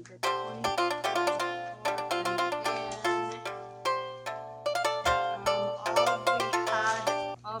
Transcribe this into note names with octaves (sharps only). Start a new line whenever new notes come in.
D3 G3 G4 C5
D4 G4
C4 F4
D4
D3 F3 A3 G4
F4
D4
C4 F4
D3 G3 D4
D4
C4 F4
C4 F4
C4 F4
D4
D3 A3 D4 G4
F4 A4
D3 G3
G4 C5
D3 A3
D5
F5
A4 D5
D3 G3 C5 F5
A4 D5
C3 F3
A4 D5
C5 F5
C5 F5
G4 C5
F4 A4
C3 F3 A3
D4 G4